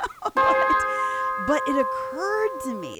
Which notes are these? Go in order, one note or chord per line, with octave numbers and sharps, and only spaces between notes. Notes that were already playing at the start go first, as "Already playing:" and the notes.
G#4 C5